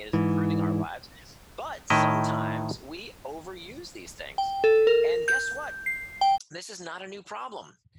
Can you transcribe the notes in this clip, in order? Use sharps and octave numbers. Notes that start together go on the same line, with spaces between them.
G#2 E3
A2 D#3 E4 D#5
G5
A4
A#4
G6
C7
G5